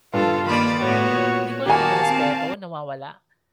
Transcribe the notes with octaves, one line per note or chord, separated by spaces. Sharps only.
G2 F4 A4
D#3 A#3 F4 D5 B5
A2 B3 F#4 C#5
A#2
D#3 A#3 F#4 G4 F5 G#5 A5
C4